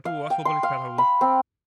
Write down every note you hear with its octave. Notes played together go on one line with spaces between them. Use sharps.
F5
G5
C6
F5
B5
C4